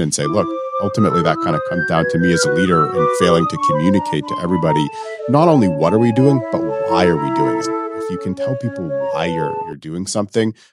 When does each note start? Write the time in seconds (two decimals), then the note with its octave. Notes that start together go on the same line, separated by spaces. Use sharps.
0.23 E4 D6
0.47 C5
0.72 C5
0.96 A4 D#6
1.10 E6
1.21 E4 D#6
1.35 E6
1.46 C5 D#6
1.70 F#4 G6
1.95 B4 G#6
2.19 B4 G6
2.34 F6
2.44 F#4 F#6
2.65 D#6
2.70 F#4 E6
2.94 B4 D6
3.18 G4 D6
3.38 D4 D#6
3.55 C#6
3.69 C5
3.74 B5
3.92 D4 A#5
4.18 D4
4.23 B5
4.29 C6
4.42 D4
4.49 B5
4.67 A4 A#5
4.85 A5
4.92 A4
5.05 E5
5.17 A4 D#5
5.23 D5
5.41 C#5 G5
5.59 A5
5.66 C#4
5.78 A5
5.90 C#5
5.96 G#5
6.15 E4 G#5
6.34 E5
6.41 C#5
6.64 A4
6.70 A5
6.89 E4 A#5
7.15 E4
7.39 A4
7.63 E4
7.89 A4
8.13 C#4
8.38 C#5
8.63 C#4
8.87 C#5
9.01 A#5
9.11 B4 A5
9.36 G#4